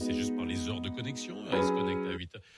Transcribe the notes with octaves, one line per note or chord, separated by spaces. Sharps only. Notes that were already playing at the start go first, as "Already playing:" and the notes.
Already playing: G#3 B3 D#4 F#4
F#3 C#4 G#4 B4